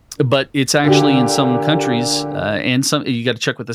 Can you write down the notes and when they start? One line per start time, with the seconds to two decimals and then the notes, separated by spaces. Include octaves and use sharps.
0.84 A#2 D3 G4